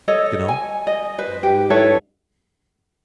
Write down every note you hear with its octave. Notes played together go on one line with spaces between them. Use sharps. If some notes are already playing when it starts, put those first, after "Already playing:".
A4 C#5 D#5
G#5
D#5
B4 C5
G4
E4 A4 B4 C#5